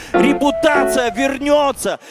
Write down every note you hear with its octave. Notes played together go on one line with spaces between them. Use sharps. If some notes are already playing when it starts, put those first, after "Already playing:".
F#3 A3 C4 F4 F5
E5
A3 C#4 F#4
F5
F5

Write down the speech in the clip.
Репутация вернется.